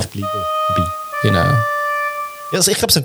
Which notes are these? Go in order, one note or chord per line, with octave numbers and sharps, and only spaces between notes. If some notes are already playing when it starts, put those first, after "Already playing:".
D#5
D5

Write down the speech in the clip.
ich bleibe dabei. Genau. Ja, also ich glaube, St.